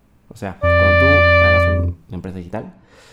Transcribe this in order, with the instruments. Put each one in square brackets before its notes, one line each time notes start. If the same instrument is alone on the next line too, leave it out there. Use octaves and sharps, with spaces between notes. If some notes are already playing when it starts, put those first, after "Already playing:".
[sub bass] F2 [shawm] D5